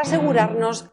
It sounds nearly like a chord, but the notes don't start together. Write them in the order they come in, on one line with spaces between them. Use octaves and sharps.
C#4 E3 C4 F3